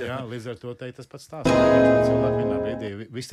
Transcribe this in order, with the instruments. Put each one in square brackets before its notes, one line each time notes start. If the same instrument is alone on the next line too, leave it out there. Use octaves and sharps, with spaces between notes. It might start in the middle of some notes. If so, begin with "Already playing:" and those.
[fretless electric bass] D2 A#2 E3 [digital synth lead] C4 [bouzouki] D#4 G#4 B4